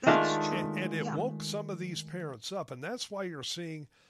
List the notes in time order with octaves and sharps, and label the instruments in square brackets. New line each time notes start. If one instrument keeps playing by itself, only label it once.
[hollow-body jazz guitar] D#3 G#3 A3 D4 F4 A4